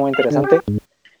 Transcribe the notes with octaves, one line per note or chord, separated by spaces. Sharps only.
F5
D3
G4
G#2